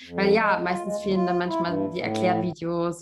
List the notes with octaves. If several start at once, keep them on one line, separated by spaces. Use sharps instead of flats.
F2
G#3
F4
G#3
D#2
F4
E4
G2
A2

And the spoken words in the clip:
Weil ja, meistens fehlen dann manchmal die Erklärvideos